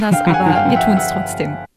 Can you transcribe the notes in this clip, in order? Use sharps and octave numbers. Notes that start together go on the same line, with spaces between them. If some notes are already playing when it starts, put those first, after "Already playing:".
D3 F5 G5
F#5 G#5
G1
F5 G5
F3 G5
E5 F#5
G1 E5 F#5